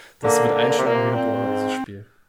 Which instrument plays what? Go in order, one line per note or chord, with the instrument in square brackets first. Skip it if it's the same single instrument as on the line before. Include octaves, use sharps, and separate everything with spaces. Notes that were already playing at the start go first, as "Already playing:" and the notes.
[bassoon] D3 [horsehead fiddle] A#3
[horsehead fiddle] A#3
[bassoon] D3
C3
[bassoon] A#2 [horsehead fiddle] A#3
[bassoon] C3
[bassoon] A#2 [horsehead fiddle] C4
[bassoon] G2
G#2